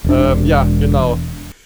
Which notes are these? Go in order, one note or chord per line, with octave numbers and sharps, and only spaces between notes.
E1 D4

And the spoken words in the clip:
Ähm, ja, genau.